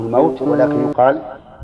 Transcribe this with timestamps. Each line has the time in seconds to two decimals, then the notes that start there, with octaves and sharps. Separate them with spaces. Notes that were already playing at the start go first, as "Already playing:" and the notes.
0.17 C3
0.40 C3
0.45 D3